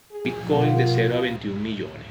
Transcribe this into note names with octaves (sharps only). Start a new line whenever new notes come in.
G#4
B2 F4 A#4 F5 F#5